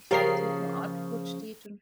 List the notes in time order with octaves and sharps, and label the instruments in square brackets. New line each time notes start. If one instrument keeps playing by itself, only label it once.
[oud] C#3 F3 A#3 [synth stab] G4 A#4 C7